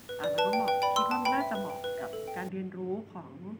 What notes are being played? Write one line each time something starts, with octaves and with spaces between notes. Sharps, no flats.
B4
D5
B4 A5
G5
B4 G5
D5 G5 B5
B4 C6 E6
G5 A5
B4 G5 B5
E5
B4
G5
B4
E5
A4
G5